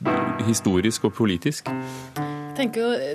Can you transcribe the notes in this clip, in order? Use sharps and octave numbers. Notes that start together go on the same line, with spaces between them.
G2 B2 D#3 E4
C3
D3